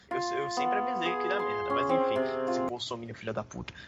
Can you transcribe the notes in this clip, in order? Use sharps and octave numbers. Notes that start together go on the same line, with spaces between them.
F4
B3
G#4
C6
C#4
C4
C3
F4